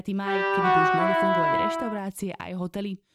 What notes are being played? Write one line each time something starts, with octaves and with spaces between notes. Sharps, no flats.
G3 G4
F#4
E4